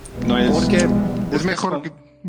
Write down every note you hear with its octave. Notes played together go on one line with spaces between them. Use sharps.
B1 E3 F3 G3 G#3 B3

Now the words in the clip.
No es Porque es mejor que,